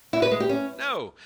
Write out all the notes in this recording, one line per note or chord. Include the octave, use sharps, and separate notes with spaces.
E4
B4
G#3
G4
C#4